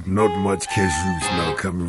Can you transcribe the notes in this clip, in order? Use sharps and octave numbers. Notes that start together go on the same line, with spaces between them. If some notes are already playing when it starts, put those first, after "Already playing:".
G#4
G5 A5
G#4 C5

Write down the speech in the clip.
not much cashews now coming